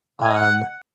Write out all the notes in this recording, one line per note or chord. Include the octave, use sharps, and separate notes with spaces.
G#5
D#5
F#5